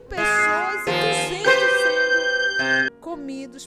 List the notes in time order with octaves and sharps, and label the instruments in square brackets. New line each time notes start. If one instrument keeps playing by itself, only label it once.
[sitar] G#3
D#2 F3
[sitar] G4 B4 C5 [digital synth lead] G6
[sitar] C3